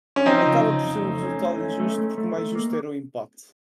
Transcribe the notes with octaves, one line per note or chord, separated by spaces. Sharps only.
C#4
F3 C4 D#4
C#3
C#3
F2
A3
C#4
A3
C#4
A3
A3
A3
A3
A#3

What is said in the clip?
Acaba por ser um resultado injusto, porque o mais justo era o empate.